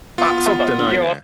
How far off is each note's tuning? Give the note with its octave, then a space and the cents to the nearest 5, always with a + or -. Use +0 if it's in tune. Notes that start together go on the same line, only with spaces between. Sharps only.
B3 +0 F4 +5